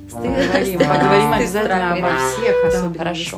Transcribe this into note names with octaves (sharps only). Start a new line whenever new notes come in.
A#2
D3
A#3
C3
B4